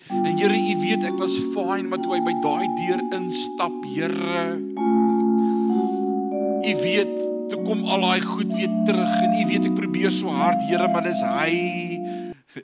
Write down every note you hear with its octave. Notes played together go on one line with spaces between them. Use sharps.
G3 B3 D4 F4 G5
A#3 C#4 F#4
A#3 D4 F4 G5
G#5
G5
G#5
B3 D4 F#4
G#3 C#4 F#4
A3 C#4 F4 G#5
G#3 C#4 F#4 F#5
D5
A#3 D#4 F#4
F#3 A3 C#4 F#4
F#3 A3 D4 E5
F5
F#3 B3 D#4 F#4
G#3 C4 E4 F5
E5
F5
F#3 A#3 D4 F4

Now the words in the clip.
En Here u weet ek was fine maar toe hy by daai deur instap Here u weet toe kom al daai goed weer terug en u weet ek probeer so hard Here maar dis hy.